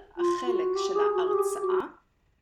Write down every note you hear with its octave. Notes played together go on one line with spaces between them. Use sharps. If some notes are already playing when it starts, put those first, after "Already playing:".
F4
F#4
G4
G#4
F#4
G#4
G4
F#4